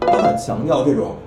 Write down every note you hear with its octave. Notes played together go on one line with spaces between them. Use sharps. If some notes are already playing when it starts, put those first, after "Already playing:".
B4
F5
B4
E5
F5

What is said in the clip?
他很强调这种。